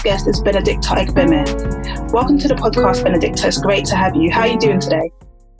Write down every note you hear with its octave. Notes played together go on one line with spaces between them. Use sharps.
C#2
A3
C#2
B2
C#2 C#4 C#5
A3
C#2
D#2
F#3
C#3
E1 B3 B4
D#2
F#3
C#3
E1
D#2
F#3 A3 A4
C#3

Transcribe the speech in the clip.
guest is Benedicta Egbeme. Welcome to the podcast, Benedicta. It's great to have you. How are you doing today?